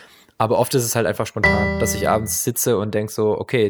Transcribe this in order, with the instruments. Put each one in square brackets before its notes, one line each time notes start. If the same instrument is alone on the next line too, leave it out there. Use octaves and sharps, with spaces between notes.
[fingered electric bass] E2 [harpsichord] G3 [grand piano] B6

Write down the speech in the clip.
Aber oft ist es halt einfach spontan, dass ich abends sitze und denk so, okay,